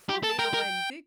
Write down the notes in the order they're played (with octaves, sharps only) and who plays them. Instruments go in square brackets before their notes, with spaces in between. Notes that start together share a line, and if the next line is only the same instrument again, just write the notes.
[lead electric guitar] G4
[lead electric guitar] A4 [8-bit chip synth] A5
[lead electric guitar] A#4 [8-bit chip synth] G5
[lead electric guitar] A#4